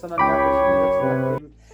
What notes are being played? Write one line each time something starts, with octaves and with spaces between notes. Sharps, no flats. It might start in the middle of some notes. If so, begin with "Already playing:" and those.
C#2 C#5 G5 B5 D6
F#2
C3 B4